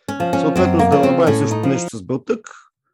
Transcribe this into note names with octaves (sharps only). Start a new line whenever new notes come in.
C#4
F3
C#4
F#2 C4
A#3
C#3 F3
C4
A2 C#4
D#4
F3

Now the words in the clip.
Съответно, за да направим същото нещо с бълтък,